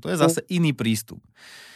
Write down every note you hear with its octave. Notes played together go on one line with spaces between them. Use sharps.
E3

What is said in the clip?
To je zase iný prístup.